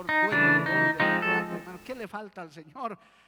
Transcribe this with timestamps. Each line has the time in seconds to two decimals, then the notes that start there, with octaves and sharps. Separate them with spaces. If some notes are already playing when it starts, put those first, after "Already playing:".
0.09 D#4
0.32 C#3 E3 A3 D4
0.66 D#4
1.00 F3 G#3 C4 D#4
1.22 A4